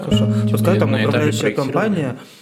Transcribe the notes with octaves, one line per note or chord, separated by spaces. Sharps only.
A2 G#3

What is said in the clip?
хорошо, пускай там управляющая компания